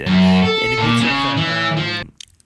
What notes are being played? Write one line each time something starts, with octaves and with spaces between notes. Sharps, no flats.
F#2
A4
A#2
C#3
E3
F3